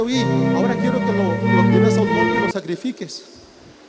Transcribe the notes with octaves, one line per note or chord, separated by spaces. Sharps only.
C3 E3 G3 A#4
A#4
A2 G3 A#4
A#2 G3 A#4
A4
A2 F3 A#4